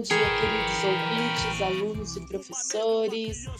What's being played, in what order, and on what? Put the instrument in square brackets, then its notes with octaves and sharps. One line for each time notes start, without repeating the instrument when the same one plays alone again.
[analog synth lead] E3 [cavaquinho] G#4 [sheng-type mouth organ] A#4 G5 B5 [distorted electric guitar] C#5 F5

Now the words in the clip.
dia, queridos ouvintes, alunos e professores.